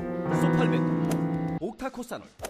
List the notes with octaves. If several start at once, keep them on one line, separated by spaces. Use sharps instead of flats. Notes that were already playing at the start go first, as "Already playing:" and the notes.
Already playing: F3 F#3 B3 E4 G4 A#4
D#3
B2 E3 F#3 B3 D#4
C#3 F3 A3